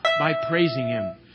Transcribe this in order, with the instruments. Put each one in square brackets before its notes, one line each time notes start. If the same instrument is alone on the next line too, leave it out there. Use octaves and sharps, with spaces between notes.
[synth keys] E5